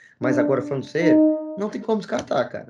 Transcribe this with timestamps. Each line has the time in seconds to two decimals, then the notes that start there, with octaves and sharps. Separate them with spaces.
0.22 D4
1.01 D#4